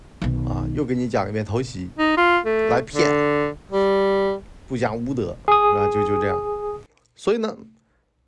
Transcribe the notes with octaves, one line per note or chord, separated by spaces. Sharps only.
B1 D#3
D#4
F4
A3
D3
G3
G#4 D#6